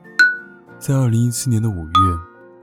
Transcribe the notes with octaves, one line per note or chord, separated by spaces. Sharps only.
F#6
D#6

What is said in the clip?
在二零一七年的五月。